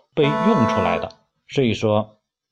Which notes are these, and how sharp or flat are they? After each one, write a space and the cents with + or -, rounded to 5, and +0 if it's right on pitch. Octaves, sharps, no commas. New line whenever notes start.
A3 +0 B4 +0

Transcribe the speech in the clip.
被用出来的。所以说，